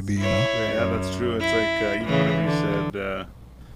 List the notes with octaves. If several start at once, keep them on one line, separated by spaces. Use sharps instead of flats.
E4 C#5
F#2
E4
C#3 E3
D3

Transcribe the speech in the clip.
be you know Right. Yeah, that's true. It's like uh, even whenever you said uh,